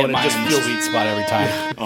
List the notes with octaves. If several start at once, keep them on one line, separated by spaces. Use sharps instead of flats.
D4
D#4